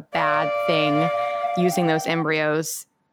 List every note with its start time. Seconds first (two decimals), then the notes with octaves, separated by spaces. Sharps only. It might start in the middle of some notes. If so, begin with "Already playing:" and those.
0.13 D5 F5
1.71 G5